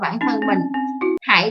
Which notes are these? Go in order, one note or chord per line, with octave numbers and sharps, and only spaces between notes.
C#4 D#4
C4
C#4
C4
E4 F#4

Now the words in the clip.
bản thân mình. Hãy